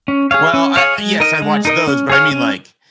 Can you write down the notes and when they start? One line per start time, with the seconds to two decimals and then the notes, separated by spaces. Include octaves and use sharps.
0.08 C#4
0.31 G#4 C#5 F5
0.54 C#4
0.76 G#4 C#5 F5
0.98 G#3
1.20 D#4 A#4 D#5
1.42 G#3
1.65 D#4 A#4 D#5
1.87 C#4
2.10 G#4 C#5 F5
2.32 C#4